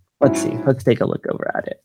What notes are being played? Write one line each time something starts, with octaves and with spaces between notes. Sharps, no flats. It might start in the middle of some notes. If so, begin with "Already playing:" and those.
G#2 F#3 C#4 E4 F#4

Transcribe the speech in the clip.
Let's see. Let's take a look over at it.